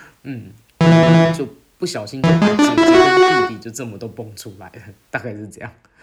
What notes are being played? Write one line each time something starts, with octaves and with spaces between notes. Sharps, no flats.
E3
E3
G#3
D4
E4
E4
F#4